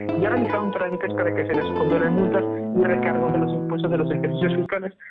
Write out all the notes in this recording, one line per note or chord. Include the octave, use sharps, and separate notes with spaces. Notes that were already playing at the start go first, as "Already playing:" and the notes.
Already playing: G#2
E4
F4
G#4
A4
B4
G#2
A4
F2 B4
A4
D4
B3
A2 A3
B2
E3
C3
F3